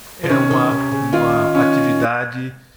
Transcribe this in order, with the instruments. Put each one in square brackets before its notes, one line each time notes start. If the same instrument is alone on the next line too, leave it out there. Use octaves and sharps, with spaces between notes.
[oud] F3
[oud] D#3 [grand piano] C#4
[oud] D#3
C3
C#3
[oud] D#3 [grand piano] F4
[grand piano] C#4